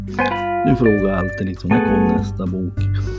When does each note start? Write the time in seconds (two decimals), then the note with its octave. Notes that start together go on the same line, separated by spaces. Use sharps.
0.19 B3 C5 G#5
0.31 F4 B5
0.86 D5
1.71 A3 B3 G#4 A4 F#5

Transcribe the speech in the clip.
Du frågar alltid liksom, när kom nästa bok?